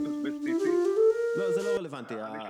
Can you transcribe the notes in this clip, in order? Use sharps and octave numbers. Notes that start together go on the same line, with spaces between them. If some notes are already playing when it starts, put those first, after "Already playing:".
Already playing: D4
D4
E4
G4
F4
G4
A4
A#4
A#4